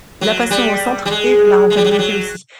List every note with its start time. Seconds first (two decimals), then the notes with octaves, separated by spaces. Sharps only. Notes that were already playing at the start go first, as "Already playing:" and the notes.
0.21 F#3
0.51 G3
1.06 G3
1.11 G#3
1.70 G#3
1.77 G3
1.84 F#3
1.91 G3
1.99 F#3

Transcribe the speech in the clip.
la passion au centre et la rentabilité aussi.